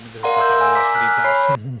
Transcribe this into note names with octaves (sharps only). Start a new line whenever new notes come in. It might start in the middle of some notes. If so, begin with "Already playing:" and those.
A#4 D5 F5 F#5 A#5 C6
E5 A#5 C6 E6 G6
G#5 E6
A#5 D6 B6
G#5 F6 F#6 B6
C#5 B5 C7